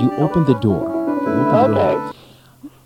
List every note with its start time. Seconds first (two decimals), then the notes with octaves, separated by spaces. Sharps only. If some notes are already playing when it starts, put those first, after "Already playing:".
Already playing: C#4 D4 G4
0.10 D5
0.31 B4
0.49 C#4
0.69 C#4 E4
0.81 E4
0.88 C#4
0.94 E4
1.07 D4 B4
1.16 C#4
1.25 A3 E4
1.35 D3
1.46 E5
1.65 B4
1.84 A4